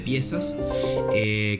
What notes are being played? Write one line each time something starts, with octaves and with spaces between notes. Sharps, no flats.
G#2
D4 D5
C3 D5
C5
C3 C5
A#4
C5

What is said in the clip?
piezas eh,